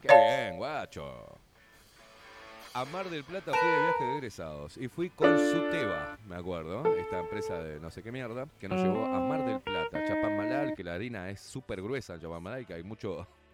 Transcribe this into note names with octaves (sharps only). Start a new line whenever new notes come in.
C#5 D5 F5 A5
A#4 B4 A5 A#6 E7
D4 F4 A4
A4
F#3
C4
A#4
D#4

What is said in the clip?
¡Qué bien, guacho! A Mar del Plata fui de viaje de egresados y fui con Suteba, me acuerdo, esta empresa de no sé qué mierda, que nos llevó a Mar del Plata, Chapalmalal, que la harina es súper gruesa en Chapalmalal, que hay mucho